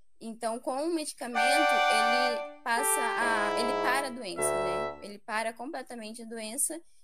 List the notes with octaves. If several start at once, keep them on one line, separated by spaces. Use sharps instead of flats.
D4 D5 F#5 G5
G4 A4
G#2 E4
D2 E5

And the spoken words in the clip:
Então, com o medicamento, ele passa a. ele para a doença, né? Ele para completamente a doença